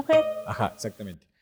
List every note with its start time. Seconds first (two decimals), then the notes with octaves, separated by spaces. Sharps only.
0.13 D#5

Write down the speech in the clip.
mujer, Ajá, exactamente.